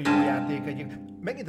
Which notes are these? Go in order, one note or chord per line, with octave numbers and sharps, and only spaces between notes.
G2 G#3 C4 F4 G#5 A5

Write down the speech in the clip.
jó játék. Egy, megint,